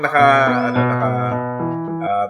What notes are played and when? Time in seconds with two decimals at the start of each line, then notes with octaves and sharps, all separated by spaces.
0.19 B2
0.47 B3
0.76 B2
1.03 B2
1.31 B2
1.60 E3
1.88 E3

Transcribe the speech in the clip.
naka, ano, naka, ah,